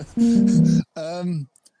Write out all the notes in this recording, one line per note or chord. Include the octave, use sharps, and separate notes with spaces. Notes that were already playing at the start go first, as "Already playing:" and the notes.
A#3
G3
E3